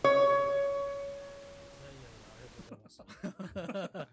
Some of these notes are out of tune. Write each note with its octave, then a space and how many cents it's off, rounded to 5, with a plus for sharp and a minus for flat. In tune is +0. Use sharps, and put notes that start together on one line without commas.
C#5 +20